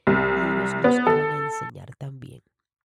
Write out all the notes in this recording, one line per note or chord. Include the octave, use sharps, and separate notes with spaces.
C2
B3
A4